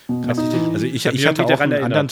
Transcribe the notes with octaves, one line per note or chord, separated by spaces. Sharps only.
B2
B2
D#4
E3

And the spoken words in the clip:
Krass. Ich- also ich, hab ich hatte auch einen daran anderen erinnert.